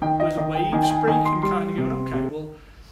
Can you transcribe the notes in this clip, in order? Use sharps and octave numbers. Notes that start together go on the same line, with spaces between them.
D#3 G5
D#5
D#3 D#5
G5
D#3 G#5
G5
G#5
D#3 G#5
C6
G3 C6
C3
C3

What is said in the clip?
where the waves break and kind of going, okay, well.